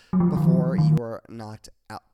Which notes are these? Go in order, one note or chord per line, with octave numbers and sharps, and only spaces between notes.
F#3
F3
E3
D#3
F3
F#3
F3
E3
D#3